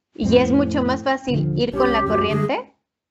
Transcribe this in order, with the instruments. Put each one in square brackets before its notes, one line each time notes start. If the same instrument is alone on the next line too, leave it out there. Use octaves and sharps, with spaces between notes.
[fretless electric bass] F2 A2 C4
D#1 D3 F3
[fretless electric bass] C2 C#4 [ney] G4
[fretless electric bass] F#2 F#3 A3 [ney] G4
[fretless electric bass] D3 G3 A3 [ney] G#4